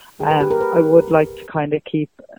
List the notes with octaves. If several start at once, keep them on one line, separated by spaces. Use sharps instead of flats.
G#4
B4
G4
A#4
B4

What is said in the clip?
um, I would like to kind of keep